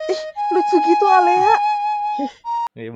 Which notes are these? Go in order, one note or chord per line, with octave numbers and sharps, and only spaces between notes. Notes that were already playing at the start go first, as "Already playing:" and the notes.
Already playing: D#5
G#5
A#5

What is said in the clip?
Ih, lucu gitu Alea. Ya